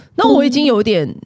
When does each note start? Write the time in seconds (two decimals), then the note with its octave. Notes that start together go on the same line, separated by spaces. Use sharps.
0.24 C4
0.29 C#4
0.34 B3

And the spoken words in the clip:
那我已经有点、